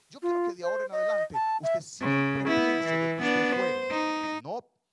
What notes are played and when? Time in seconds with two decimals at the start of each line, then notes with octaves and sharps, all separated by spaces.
0.22 F4
0.62 C5
0.92 D#5
1.34 A5
1.63 E5
2.01 C#3
2.47 B3 E4
2.85 E3
3.22 B3 D4
3.56 C5
3.91 D#4